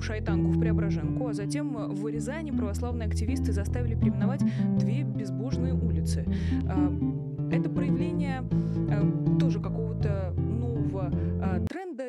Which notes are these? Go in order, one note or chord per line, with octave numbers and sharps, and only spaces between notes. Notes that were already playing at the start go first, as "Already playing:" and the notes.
Already playing: F1
E2 E3
F1
D3
D3
D3
D2
E2 B3
E2
E2 C4
E1
C3 A3
G3
C3 A3
G3
C3
C3
E2 F3
F1
E2 G3
C4
C3
D4
D3 C4
D3
E3
A1 F3
E3
F3
A1
A1 E3
E3
D3
E3
A1 E3
A1
F2 D3
C3 E3
F1 D3
D3
F2 E3
G3
A2 F3